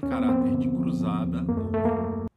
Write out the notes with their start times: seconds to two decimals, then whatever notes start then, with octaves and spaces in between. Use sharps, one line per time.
0.03 D#2 C#4
0.12 C4
0.20 B3
0.28 F3 A#3 C4
0.52 D3
0.76 F3
1.01 F3
1.24 D#2
1.49 F#2 A#3
1.57 A3
1.73 F#2 A3
1.85 A#3
1.97 F#3